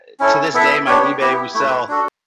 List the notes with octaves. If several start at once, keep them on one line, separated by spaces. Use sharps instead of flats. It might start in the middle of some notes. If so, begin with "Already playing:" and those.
C#4 E4 A4
B3 E4 A4 E5
B3 D4 G4 C#5
B3 E4 G4
A3 E4 B4
D4 F#4 A4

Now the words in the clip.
to this day, my eBay we sell